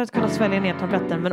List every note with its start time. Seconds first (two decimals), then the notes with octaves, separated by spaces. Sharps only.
0.15 F#2 C#3 E3 A3 D4
0.89 C2 B2 F#3 B3 D4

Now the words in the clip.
att kunna svälja ner tabletten men